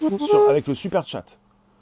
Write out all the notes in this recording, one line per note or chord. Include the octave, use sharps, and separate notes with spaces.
D#4
G3
D4
G#4